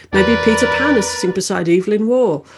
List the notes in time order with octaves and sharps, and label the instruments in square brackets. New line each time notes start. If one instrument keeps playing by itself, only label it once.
[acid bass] E2 [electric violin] A#4 B4 [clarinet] D5